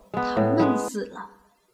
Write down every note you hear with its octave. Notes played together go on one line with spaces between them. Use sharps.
G#3 B3
A2
G#3 B3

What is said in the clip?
他闷死了，